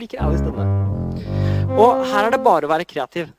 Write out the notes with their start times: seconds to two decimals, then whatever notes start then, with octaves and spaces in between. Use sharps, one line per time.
0.19 C#2
0.54 G2
0.91 F1
1.23 G1
1.71 C4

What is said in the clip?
liker Alice denne. Og her er det bare å være kreativ.